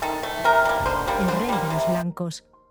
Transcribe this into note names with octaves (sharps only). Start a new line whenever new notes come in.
D#3 A4
A3
C3 A#4
G3 A#3
D3 C5
G3 A#3
D3 C5
G3 A#3
C3